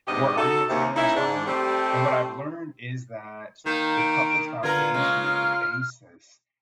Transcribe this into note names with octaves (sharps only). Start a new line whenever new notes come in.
E2 G#2 C3 D4 G4 D#5
C#3 D#4 F#4 A4
D#2 C3
A#3 C#4 D#4 E4
G#2 D4
G3 A3 C4
D#3 A#3 G6
D7
D3 B3 F4 A#4 G#6
C#3 G#3 A#3 F6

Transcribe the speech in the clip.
More arguments may ensue. And what I've learned is that the couple's foundation is the basis